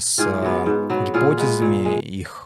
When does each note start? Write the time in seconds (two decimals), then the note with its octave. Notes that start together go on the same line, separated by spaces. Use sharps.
0.18 G#2 F4 G#4
0.42 F#3 B3
0.66 G#2
0.90 F#3 B3
1.14 A#2 F4 G#4
1.37 G#3 B3
1.61 A#2
1.85 G#3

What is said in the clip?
с а, гипотезами, их